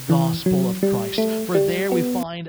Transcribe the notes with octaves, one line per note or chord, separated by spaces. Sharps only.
E3
F#3
G3
A3
G3
B3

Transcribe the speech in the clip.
gospel of Christ. For there we find